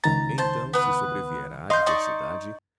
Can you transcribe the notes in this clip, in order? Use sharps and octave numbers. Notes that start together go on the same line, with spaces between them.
C#2 D#3 A#5 A6
C5 A5
B3 B4
D#5 F5 C6 G6
D#4 D5 C#6